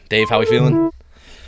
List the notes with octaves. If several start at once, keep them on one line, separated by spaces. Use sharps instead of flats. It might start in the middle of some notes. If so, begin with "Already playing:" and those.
C6
A#4
A4
D3
E4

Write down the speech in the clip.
Dave, how are we feeling?